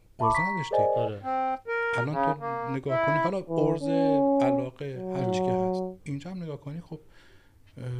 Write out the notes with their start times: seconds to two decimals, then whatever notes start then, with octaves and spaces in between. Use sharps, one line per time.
0.20 E5 A5 B5 C#6 D6
0.35 A#5 C#6 B6
0.71 G#4 A#4 C5 D5 D#5 G#5
1.23 C4
1.68 A#4
2.11 C#3
2.40 A#3
2.89 E4
3.49 E3
3.83 C#4
4.96 F#3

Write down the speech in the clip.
ارزه نداشتی آره الان تو نگاه کنی حالا ارزه علاقه هر چی که هست اینجا هم نگاه کنی خب